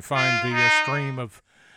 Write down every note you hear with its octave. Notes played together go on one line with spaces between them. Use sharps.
F4
D#4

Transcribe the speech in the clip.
find the uh, stream of